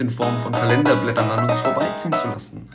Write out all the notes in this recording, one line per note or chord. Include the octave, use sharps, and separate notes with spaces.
E3 G#3 D#4
F#3 B3 D#4
B4
G#3 C#4 B4
E3 B3 D#4
E5
F#3 B3 D#4 D#5
E5
D#3 G#3 D#4
F#3 B3 D#4 E5